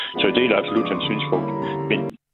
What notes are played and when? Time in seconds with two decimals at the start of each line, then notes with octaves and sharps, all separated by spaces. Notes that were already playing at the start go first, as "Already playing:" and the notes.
Already playing: B5
0.14 F3 G#3 B3 D4
0.43 C#3
0.68 D#6
0.73 F3 G#3 B3 D4 D6
0.85 C#6
0.94 C6
1.03 D3 B5
1.18 C#6
1.33 G3 A#3 C#4 E4 B5
1.48 A#5
1.62 D3 A#5
1.92 G3 A#3 C#4 E4